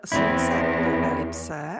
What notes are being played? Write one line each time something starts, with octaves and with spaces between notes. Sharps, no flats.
E2 C4 E4